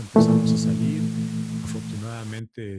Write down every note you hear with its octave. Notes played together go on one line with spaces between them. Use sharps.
A#2 E3 A3